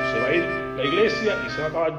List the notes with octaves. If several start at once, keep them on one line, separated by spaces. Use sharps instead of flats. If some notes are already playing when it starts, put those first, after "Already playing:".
Already playing: C3 D5
D#5
D5
A#4
D#4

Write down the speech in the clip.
Se va a ir la iglesia y se va a acabar